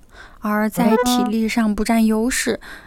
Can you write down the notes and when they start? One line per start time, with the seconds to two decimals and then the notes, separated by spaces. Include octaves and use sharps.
0.77 F3
0.84 G#3
0.90 A4
0.97 B4
1.04 B3